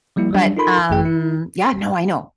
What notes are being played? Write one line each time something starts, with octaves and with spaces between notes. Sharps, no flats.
F3 G3 A#3 E4
F#3 G3 D4
D#4 F4 A4 A#4 B5 C6
G#1 F#2 A3 G#4 G5
E4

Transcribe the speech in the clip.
But um, yeah, no, I know.